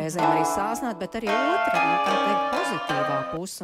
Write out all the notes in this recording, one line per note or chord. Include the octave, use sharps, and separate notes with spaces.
D3 E3
A3 D#4 F5
C#4 G#4 D5 G#5
D#3 F3 C#4
E3 C#4 F4
F3 C4 D#5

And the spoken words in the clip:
reizēm arī sāsnāt, bet arī otra, nu, tā teikt, pozitīvā puse.